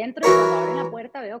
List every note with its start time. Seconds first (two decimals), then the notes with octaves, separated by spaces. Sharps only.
0.23 E3 F#4 A#4 C#5